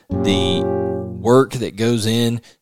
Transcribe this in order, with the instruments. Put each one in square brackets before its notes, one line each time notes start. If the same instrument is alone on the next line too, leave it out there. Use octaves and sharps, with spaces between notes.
[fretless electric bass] F#2 A#2 [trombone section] C#4 F4 G4